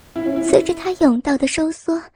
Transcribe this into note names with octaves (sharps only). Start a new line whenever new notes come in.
E4
C#4
E4